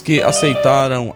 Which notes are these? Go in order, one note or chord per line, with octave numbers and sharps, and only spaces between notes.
G3 D5
F5
D#5
C3 D5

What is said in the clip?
que aceitaram